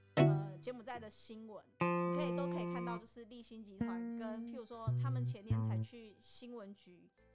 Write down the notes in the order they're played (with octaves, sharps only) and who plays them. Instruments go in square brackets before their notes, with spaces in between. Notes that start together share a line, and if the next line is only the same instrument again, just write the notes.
[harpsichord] D3 B3 E4 F#4
[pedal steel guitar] F3
[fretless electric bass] A#3
B2
A2